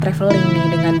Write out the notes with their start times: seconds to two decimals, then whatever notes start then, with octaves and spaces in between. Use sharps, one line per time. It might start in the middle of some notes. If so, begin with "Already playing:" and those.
Already playing: C3 D#3 A3
0.30 C3 D#3 A3 E4